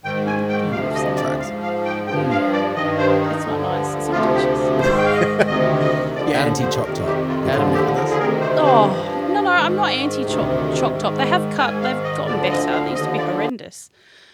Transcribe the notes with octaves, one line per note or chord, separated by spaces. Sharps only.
G#2 D#3 G5
G#5
G5
D2 C3 F3 F5
D#5
D5
G#2 F3 F5
F5
G5
G2 F3 G5
F5
D5
G2 D#3 D#5
C5
D#4
G2 D3 F3
D2 C3 F3 F4
G4
G#2 D#3 C5
G5
F5
D#5
D2 C3 D#3 D#5
D#5
D#2 D3 F3 D5
C5
F2 C3 D#3 A#4
G4
F4
D#2 D3 F3 F4
G4
A#4
G#4
D2 C3 D#3 A#4
C5
C5
G2 F3
G#2 D#3
D2 C3 D#3
G#2 D#3
G#2 D#3 G#5
F5
D#5
D2 D3 F3 D5
D#5
F5
D#2 D3 F3 D#5
D5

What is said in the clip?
Mm, it Mm, lifts it out. Tracks. Hmm. Yeah, it's not nice. It's not delicious. Yeah, anti choc top. You're Adam- coming out with this? Oh no, no, I'm not anti choc choc top. They have cut. They've gotten better. They used to be horrendous.